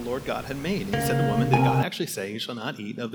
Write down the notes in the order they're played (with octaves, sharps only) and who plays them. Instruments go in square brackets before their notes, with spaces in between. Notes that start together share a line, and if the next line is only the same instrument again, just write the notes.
[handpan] C#3 [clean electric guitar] A#3
[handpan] C3
[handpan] C4 A4 A#4 [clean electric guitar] G#5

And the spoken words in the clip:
Lord God had made. And he said to the woman, Did God actually say, You shall not eat of